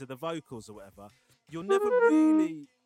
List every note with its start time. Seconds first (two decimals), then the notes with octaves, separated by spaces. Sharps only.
1.70 G4
1.80 G#4
1.90 B4
2.00 A#4
2.10 D#4